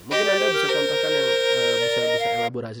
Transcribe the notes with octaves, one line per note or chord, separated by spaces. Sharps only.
G4 D#5
D5
C5
A#4
A#4 C5
D5
D#5
F5